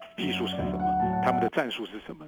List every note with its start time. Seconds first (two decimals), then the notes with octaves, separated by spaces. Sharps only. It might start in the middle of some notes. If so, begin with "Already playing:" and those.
Already playing: E5
0.18 F#2 F#3
0.53 D5
0.59 D2 D3 F#3 E5
0.80 F#5
1.00 A2 F#3 A5
1.13 F#5
1.27 E5